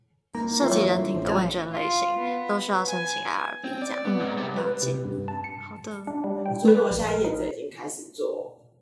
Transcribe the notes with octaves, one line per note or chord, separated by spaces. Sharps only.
A#3 D#4 A#5
F2 E3 F4 C5 C#5 E5
D3
A1 D4 C5
F4
B3
G#5
C4
D5
B3
G#2
C2 G3
B4
C3
G2
A5
C#7
D4
G3
G5
B4
A#1
A#4
D#4